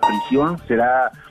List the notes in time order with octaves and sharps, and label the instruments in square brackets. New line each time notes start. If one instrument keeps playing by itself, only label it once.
[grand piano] A#5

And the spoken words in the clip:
prisión, será